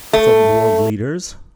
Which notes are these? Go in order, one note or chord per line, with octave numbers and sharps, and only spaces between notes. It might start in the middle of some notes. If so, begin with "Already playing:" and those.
A3